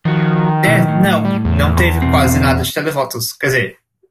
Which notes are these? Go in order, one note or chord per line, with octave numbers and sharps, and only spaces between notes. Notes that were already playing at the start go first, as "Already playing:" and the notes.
D#3 F3 F#4
B2 E4
A2
G3
E2
B2 C4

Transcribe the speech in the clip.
é, não, não teve quase nada de televotos, quer dizer,